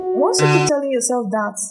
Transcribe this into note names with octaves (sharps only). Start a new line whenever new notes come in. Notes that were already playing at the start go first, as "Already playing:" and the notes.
Already playing: F#4
D3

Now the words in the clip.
Once you keep telling yourself that,